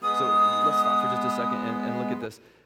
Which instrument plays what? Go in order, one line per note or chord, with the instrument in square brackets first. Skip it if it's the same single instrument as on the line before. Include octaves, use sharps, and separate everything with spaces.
[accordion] G#3 B3 [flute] D#6